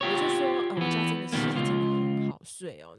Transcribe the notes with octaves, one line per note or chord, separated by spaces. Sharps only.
F4 G4 C#5
E3 B3
B2 D#3 G3 A#3
C#2 F4